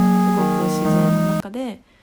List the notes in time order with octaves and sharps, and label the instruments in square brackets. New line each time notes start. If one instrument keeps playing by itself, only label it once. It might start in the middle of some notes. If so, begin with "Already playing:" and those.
Already playing: [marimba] F#3 A#3 [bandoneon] G#4
[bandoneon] D#3
[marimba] E3 G#3 [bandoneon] D#4